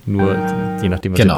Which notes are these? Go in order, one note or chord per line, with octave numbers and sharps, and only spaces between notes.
G#1 F#3 D#4 A#4 G5